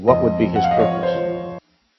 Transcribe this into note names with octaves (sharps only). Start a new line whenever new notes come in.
F2 D#5
F2
F#5
F5
D#5
F3 C#5
C5
F3